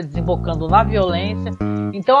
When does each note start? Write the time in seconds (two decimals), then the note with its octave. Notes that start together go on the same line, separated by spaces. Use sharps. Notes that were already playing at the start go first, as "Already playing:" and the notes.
0.15 A#1
0.69 C2
1.09 F#2
1.61 G#2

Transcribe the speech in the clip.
desembocando na violência. Então